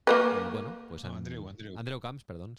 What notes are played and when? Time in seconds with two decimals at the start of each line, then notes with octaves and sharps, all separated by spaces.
0.07 A#3 A#4 B4